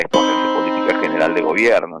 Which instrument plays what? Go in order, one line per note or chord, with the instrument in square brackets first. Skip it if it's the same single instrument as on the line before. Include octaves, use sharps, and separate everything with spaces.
[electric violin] C4 [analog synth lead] D#4 [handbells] C5 B5 C6